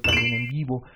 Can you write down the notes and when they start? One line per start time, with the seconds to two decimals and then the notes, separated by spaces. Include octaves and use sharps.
0.04 E7
0.08 F#7
0.13 D7
0.17 C7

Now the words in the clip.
también en vivo